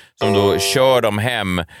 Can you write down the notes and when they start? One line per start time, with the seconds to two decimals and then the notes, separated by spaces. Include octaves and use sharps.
0.21 G2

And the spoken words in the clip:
som då kör dem hem.